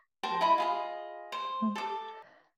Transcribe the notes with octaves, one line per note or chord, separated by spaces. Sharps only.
A#4 C5 G5 A5
E4 D#5 B5
F4 G#4 D#5
C5
A4 D6